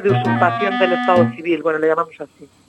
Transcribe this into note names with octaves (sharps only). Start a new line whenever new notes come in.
B2 B3
A#2 D#4
B3
A#3
A#3
B3
A#2